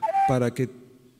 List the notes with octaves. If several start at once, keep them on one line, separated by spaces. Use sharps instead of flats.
A5
E5
G5